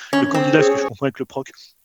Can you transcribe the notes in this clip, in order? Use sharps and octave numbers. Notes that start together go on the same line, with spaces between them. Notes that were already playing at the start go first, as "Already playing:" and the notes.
C#4
C4
C#4 G#4 C#5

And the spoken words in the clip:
le candidat, ce que je comprends avec le proc,